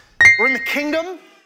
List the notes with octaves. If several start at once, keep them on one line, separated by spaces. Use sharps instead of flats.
A#6 C7